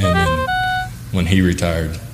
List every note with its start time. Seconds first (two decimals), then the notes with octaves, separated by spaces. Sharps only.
0.03 D#5
0.14 G4
0.25 C5
0.36 C5
0.48 F#5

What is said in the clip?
And then when he retired,